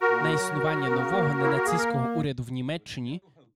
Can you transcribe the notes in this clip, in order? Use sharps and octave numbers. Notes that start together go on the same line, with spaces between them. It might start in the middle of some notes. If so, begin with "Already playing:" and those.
Already playing: F#4 A#4
A#2
F#3
F#3
C#3
A#3
A#3
E4
F#4
A#3 G#4
A#4